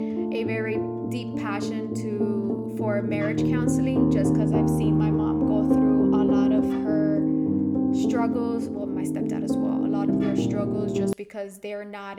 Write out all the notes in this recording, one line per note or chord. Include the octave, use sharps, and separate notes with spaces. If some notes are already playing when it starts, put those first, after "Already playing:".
Already playing: A3 D4
F4
A#2
F4
A#2
D4
A3
A#2
A3
A3
A#2
D#3
D#2
C4
D#2
D#2
D#2
D#3
D#3
C4
C4
G3
C4
C4
D#3
C4
G2
C4
A3
C4
C4
D#3
A3
C4
D#3
C2
A#2
G3
G3